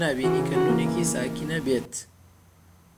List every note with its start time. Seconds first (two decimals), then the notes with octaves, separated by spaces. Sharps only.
0.23 E3 F#4
0.39 C#3
0.55 C#3 F#4
0.69 A#3
0.85 E3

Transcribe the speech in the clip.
نبینی کە نونێکی ساکینە بێت.